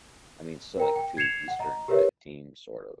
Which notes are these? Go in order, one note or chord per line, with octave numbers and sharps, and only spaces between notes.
A#4 G5 A#5
G5
G#6 C7 C#7 E7 F7
F#5
D#5 A#5
G4 A#4 B4 C#5 E5